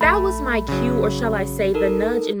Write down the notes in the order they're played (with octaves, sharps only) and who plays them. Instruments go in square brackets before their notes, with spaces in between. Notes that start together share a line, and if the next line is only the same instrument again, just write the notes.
[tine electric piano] A#1 B5 [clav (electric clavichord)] A3
[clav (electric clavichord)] C#3 F#3
[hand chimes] D#4 A4 A#4